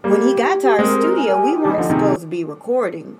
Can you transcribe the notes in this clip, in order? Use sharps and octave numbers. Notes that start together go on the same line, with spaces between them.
G3 A#3 G4
G4
G4
G4
G#3 C4 A#4
A#4
G#5
G4
D#4
D#3 G3
D#5
D3 F3
C3 D#3 G#4